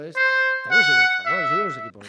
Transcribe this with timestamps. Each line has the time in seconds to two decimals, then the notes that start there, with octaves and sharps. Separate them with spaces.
0.16 C5
0.71 F#5
1.26 E5